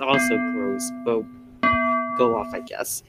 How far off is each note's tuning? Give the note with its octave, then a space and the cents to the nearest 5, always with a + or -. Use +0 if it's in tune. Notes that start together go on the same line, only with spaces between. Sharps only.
B3 +20
B3 -15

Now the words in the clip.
also gross. But go off, I guess.